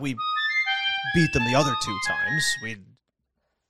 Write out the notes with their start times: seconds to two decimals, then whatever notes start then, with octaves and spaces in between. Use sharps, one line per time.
0.18 D#6
0.36 A6
0.49 C7
0.66 G5
1.05 G#6
1.23 E7
1.39 A5
1.60 D#6
1.86 C6
2.05 G#5
2.26 A#6
2.46 A#6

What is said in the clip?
we beat them the other two times. We